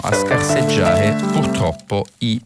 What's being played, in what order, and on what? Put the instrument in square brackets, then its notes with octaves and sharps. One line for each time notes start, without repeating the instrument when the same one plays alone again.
[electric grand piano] G2 [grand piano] B4
[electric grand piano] D3 [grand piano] D5
[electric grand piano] D3 [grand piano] E5
[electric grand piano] A3
[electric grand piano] D3 [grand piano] E5
[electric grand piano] A3
G3
C3